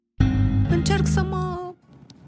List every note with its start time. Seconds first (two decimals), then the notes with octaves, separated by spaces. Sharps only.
0.20 G1 G#2 C4
0.69 D#2 D#3 G#3